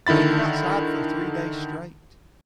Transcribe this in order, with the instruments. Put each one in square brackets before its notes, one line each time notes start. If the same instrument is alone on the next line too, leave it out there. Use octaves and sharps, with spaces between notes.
[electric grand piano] D3 D#3 E4 B5 A6